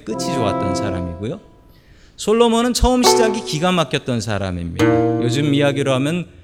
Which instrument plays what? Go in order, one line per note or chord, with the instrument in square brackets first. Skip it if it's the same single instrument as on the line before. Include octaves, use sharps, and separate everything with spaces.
[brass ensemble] C3 E3 F3 E4
[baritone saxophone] B2 [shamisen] F#4 A4
[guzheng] A#2 [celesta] D#4 E4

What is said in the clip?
끝이 좋았던 사람이고요. 솔로몬은 처음 시작이 기가 막혔던 사람입니다. 요즘 이야기로 하면